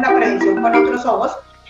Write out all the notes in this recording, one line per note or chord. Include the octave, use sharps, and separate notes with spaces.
E4 G4
B3
E4 G4
A#3
D#4 G4